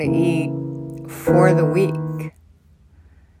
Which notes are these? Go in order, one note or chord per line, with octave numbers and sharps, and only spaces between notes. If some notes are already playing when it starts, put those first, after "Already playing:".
C#3 E3 A#3 E4
D#3 A#3 E4 B4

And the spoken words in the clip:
to eat for the week.